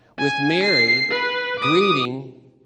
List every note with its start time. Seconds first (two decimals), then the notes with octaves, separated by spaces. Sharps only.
0.18 G#5
0.63 C7
1.11 B4
1.59 D6 D#6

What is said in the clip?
with Mary greeting